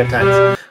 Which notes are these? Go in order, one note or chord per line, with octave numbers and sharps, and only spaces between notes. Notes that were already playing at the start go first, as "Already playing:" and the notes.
Already playing: B2
G3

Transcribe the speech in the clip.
attacks.